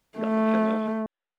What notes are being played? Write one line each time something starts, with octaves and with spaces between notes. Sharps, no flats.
A3